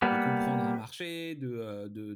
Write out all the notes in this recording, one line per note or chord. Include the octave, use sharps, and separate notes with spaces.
G3 A#3 B3